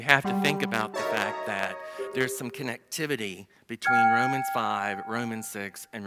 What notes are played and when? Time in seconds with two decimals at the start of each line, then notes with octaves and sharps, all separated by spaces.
0.25 G3 G4 F#5 C6
0.94 D3 D#4 F#4 A#4 C#5 E5 A5 B5
1.21 C#5 D#5 A#5
1.99 G4 C5
3.84 G5 F6 G#6 C#7